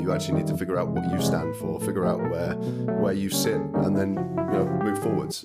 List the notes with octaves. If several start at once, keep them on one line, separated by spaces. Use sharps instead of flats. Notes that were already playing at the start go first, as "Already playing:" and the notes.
Already playing: D#3 G3 A4 A#4
F#2 E5
D#3 G3
F2
C3 E3 G#3
F2 F#5
D5
C3 E3 G#3 C#5
A2 B4
F3 A3
A2 A4
F3 A3 G4
A#4
B2 A4
F#3 A3
B2
F#3 A3
D#2
D3 G3 A#3 C#4
A4
D#2 G#4
D3 G3 A#3 C#4 D#4
F#2 E4
C#3 F3 F#4
F#2 E4
F#4
F4
C#3 F3
G4
G#2 G4
D#3 F#3 G#4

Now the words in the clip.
you actually need to figure out what you stand for figure out where where you sit and then you know move forwards.